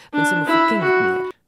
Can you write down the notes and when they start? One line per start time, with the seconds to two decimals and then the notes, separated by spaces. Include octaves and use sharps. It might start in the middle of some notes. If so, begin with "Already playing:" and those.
0.13 D4
0.47 E4
0.80 F#4